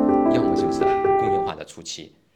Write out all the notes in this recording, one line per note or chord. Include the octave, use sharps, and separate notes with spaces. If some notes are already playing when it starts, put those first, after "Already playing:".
Already playing: A3 C4 D4
G4
E4
G4
G4
G4
G4
G4